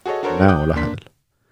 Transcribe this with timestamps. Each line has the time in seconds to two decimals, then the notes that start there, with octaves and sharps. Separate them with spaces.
0.06 F#4 G#4 A4 C#5 D#5
0.23 D4 F#4 A4 A#4 C5 C#5
0.48 G5 D6 D#6 F#6 G6
0.76 A#3 D4 C6 B6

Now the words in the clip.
näo lähedal.